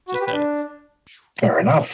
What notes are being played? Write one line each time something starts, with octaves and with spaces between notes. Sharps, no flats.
F#4
B4
G4
B4
D4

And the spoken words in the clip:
Just had a, Fair enough.